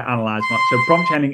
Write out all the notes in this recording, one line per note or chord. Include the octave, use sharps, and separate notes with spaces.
C6